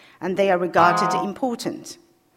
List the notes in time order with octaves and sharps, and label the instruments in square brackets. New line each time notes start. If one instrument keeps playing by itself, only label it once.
[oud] E3 F3 [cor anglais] G#3 [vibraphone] F#5 A#5 C6